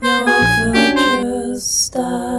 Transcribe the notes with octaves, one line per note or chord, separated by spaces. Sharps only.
C5
F#4 G#4 G#5
A#1
C#4 D4 F#4 G4
C5